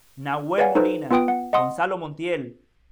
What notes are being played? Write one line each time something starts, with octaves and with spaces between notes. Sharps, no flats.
B4 C#5 D5 F5 F#5 G#5
D#4 A4 B4 C5
B3 F4 B4 G5 D#6 D7
F#5
D#5 F#5 C6 D#6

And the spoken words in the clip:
Nahuel Molina, Gonzalo Montiel,